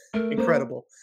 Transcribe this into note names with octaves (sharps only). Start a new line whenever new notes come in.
A3 A#4
A#3 C5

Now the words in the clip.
incredible.